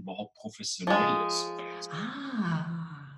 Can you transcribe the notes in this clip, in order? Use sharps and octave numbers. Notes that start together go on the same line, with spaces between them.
F3 G#3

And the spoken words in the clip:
überhaupt professionell ist. Ah,